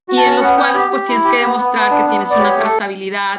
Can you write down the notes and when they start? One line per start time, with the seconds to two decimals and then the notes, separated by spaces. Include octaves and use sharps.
0.08 F#4
0.17 A5
0.25 C#4
0.41 B3 F#5
0.57 B3 G5
0.74 G4
0.90 G4
1.08 E4
1.24 G4
1.40 B3
1.57 B3
1.73 B3
1.90 D4
2.06 B3
2.23 B3
2.30 D5
2.39 G4 C#5
2.56 A3
2.64 A4